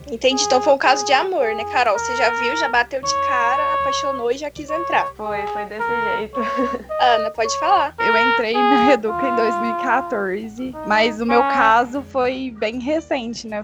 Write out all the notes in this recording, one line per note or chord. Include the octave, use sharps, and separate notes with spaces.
G#4
G#4
G#4
A#4
C#5
C#5
G#4
A#4
C#5
D#5
C#5
A#4
G#4
F4
D#4
C#4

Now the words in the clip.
Entendi. Então foi um caso de amor, né, Carol? Você já viu, já bateu de cara, apaixonou e já quis entrar. Foi, foi desse jeito. Ana, pode falar. Eu entrei na Educa em 2014, mas o meu caso foi bem recente, né?